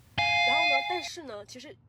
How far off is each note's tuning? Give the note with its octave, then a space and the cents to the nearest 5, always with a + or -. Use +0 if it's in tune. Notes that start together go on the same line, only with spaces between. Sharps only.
F5 +0 G#5 +0